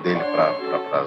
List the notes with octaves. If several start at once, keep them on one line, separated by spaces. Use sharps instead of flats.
D4 C#5 D5 F#5 C6
C#4 F#4 A4